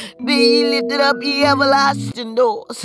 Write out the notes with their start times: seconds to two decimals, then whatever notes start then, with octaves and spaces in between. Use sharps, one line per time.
0.19 B3
0.36 A#4
0.63 E5
1.00 F#6
1.27 C#4
1.43 G#2
1.69 G#3
1.85 A#2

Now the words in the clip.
be ye lifted up, ye everlasting doors.